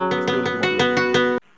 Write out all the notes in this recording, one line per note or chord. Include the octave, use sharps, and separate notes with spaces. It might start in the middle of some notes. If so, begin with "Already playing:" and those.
Already playing: F#3 C#4 G#4
B3
B3
B3
F#4
B3
F#4
B3